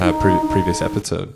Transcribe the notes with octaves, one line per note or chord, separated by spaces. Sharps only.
E4
D#4
D#4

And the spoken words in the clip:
uh, pre- previous episode.